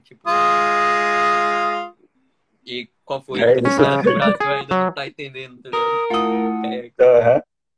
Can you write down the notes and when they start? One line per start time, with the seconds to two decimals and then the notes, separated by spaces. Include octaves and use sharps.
0.27 G#3 F4 D#6
3.65 C#4
3.79 C#3
4.07 C#5
4.22 D5
4.40 G#4
4.71 F#3
5.73 A#4 D#6
6.10 A3 E4 F4 F#5 D#6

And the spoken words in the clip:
Tipo. E qual foi? É a galera do Brasil ainda não tá entendendo, tá ligado? É, uhum.